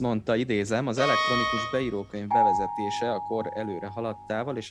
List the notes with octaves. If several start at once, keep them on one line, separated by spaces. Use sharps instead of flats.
D#5 C#6
G5 G#5 A#5